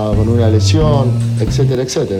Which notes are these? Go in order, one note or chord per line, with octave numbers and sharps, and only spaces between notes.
G2
A#2
C3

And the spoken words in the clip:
con una lesión, etcétera, etcétera.